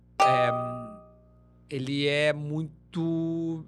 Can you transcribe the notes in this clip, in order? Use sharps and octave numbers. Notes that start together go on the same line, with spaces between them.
G4 D#5